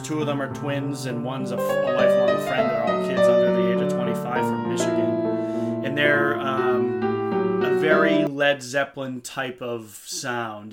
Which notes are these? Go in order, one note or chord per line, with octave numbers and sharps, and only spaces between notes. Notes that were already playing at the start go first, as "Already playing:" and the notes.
Already playing: C3
A3
C3
D3
D3
G3
C5
D3 C#5
D#5
G3 D5
D3 D#5
F5
A3 E5
F#3 D#5
F#3 D5
F#3
D3
A3
A#2 A#4
F3
E4
A#2
A3
A#2
A3
E4
A2 F4
A2
F#4
A2
A2 G4
F#3 G4
F#3 F#4
G3 E4